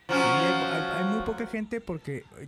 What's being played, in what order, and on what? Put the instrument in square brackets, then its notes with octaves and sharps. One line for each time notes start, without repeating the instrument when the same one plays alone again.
[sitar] F3 F#3 C#4